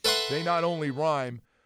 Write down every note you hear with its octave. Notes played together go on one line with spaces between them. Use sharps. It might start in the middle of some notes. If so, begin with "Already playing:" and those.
A4 B4 E5 F#5 C6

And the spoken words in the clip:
they not only rhyme,